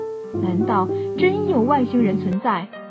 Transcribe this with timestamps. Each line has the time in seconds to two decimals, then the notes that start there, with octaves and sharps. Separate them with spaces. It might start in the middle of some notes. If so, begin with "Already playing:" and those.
Already playing: A4
0.33 G#2 E3 F4
0.60 F#4
0.89 G4
1.15 G2 D3 F#3
1.98 G2 D3 F#3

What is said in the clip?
难道真有外星人存在？